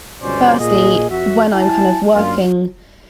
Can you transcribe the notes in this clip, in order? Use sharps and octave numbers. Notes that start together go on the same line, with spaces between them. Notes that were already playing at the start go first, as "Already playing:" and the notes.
G1 C#2 B2 C#4 C5 D5
A#2 G#4 D#5
F2 F#4 E5
E4 G#5 A5
F#2 A#3 D4 F4